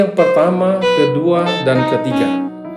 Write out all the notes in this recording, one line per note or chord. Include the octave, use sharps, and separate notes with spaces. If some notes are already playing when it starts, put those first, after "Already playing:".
C5
B4
A4
D#4
C#4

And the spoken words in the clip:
yang pertama, kedua, dan ketiga.